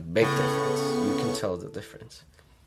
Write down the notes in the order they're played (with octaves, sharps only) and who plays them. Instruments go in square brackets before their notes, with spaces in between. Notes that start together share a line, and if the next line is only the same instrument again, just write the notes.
[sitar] A2 [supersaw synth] C#3 B3 C#6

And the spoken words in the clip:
big difference. You can tell the difference.